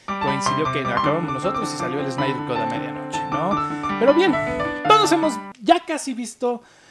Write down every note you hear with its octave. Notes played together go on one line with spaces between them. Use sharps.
G3 D6
A5
G3 B5
C3 C6
C3 D6
G3 D6
C6
D3 D6
D3
D6
C4 E6
D6
D3
F3 D6
C4
D3 B5
D3
C4 A5
D3
C4
D3 A5
D3 D6
D3 D6
E6
D3
D6
G3
D4 B5
D3
E5
B3
D5
D4
D3 F5
D4 A5
G3 B5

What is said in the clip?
coincidió que acabamos nosotros y salió el Snyder Code a medianoche, ¿no? Pero bien, todos hemos ya casi visto